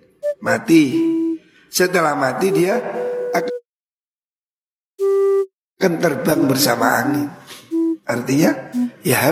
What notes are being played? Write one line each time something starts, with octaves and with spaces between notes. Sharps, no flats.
D5
C5
E4
E4
G4
B4
B4
G4
E4
D4
C4
D4
E4
D4
B3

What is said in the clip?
mati. Setelah mati dia akan terbang bersama angin. Artinya ya